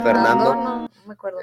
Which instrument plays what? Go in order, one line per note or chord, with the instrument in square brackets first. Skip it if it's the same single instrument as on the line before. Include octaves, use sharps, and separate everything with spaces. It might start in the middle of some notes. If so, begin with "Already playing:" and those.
Already playing: [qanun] A#3 B3 D4 A#4
F#3
D#4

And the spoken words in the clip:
Fernando, no, no me acuerdo.